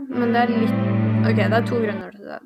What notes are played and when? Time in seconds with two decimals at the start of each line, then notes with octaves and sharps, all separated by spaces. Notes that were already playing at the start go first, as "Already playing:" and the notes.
0.13 A2 G3 B3
0.56 C4
1.00 D4